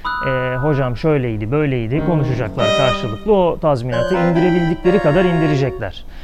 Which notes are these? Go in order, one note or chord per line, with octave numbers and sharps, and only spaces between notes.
B5 D#6 E6 F#6
D2 D#3
F#1
G3 D#5
F3 C#5 D5 C6 F#6 G6
C4 F4 B4 A#5
C#4 D#4 E4 E5 G5 B5
F4 C#5 D5 A#5
F#4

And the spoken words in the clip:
e, hocam şöyleydi böyleydi konuşacaklar karşılıklı o tazminatı indirebildikleri kadar indirecekler.